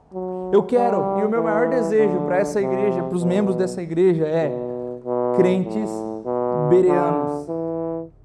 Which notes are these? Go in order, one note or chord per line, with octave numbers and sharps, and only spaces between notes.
F#3
G3
E3
D3
C3
B2
B2
B2
A2
B2
D3
E3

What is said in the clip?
eu quero, e o meu maior desejo para essa igreja, para os membros dessa igreja é crentes bereanos,